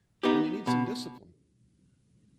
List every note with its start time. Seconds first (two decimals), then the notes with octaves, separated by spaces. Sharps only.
0.23 B3 D#4 G4
0.67 B2